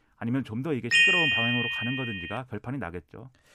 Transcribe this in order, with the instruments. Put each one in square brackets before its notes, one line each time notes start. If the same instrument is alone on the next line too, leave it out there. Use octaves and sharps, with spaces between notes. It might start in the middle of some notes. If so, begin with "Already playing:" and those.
[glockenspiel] A#6 D#7 F7 G7